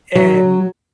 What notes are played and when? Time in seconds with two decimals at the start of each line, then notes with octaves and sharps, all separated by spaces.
0.15 F#3